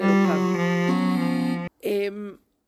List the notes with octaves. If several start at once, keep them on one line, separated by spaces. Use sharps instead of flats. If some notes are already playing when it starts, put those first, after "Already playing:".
Already playing: G3
F4 G4
F#3
F3
F#3 B3 C#4
F3